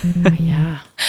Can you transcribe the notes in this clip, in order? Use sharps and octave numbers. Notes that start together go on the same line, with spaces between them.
F3
F3
E3
E3
D#3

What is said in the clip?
Ah, ja.